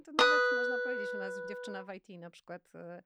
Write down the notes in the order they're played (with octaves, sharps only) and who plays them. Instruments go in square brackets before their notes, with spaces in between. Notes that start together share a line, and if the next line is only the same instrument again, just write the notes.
[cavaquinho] B4 D#6